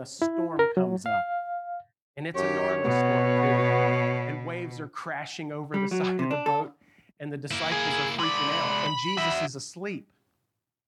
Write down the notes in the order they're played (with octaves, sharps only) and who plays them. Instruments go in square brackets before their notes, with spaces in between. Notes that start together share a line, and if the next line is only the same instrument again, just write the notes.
[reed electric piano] E4
A#4
F#3
F5
[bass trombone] F#2 [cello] G4 [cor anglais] C#5
[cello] B2 [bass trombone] B3
[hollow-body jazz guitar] G3
F#3
C3
D4
A4
[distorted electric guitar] A#3 E4
[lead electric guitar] G#4
[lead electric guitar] G#3 D5 [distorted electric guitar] B5
[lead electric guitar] F#4 E5